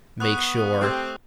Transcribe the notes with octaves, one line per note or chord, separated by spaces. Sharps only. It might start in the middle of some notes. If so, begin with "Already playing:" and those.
B3 C#6 D#6 F#6
A3 C4 G4 C5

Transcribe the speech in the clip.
make sure